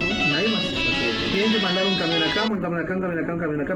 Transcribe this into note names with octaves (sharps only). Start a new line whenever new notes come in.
E5
F#5
E5
D5
C#5
E4
C#4
A3
G#3
A3
E4
F#4
F#4
G#4
B4